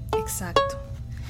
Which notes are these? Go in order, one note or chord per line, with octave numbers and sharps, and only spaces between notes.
A4
C#5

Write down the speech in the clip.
Exacto